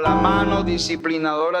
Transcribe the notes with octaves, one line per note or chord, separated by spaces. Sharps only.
G1 G#2 B2 F#3 E4 G#4 G5 B5